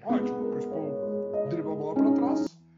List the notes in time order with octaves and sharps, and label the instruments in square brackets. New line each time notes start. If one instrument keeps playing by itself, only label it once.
[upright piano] G#3 [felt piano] B3
[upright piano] A#4
C#5
G#3
D#5
G#3
[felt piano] C#4 [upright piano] D#4
[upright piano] D#4